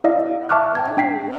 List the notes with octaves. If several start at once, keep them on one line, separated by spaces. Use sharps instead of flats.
E4 D5 D#5 F5
E5 A5 C#6 D6 F6 F#6
G5 A5 G#6
D4 G5 B6 C7